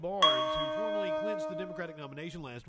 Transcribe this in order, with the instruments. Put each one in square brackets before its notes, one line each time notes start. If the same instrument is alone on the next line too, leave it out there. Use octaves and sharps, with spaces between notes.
[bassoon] D#4 [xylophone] C#6